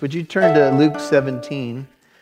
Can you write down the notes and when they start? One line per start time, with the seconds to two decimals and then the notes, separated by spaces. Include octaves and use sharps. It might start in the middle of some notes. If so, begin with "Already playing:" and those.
0.41 A4 E5 F#5
0.94 D4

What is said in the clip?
Would you turn to Luke 17?